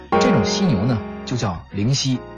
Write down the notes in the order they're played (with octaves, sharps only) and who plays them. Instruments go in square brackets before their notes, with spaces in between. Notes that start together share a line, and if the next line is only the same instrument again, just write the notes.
[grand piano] F#2 G#3 A#4 G5 C#6